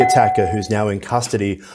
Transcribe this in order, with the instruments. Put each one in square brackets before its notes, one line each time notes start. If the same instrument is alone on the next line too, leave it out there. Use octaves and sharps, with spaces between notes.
[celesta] F#5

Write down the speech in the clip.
attacker who's now in custody.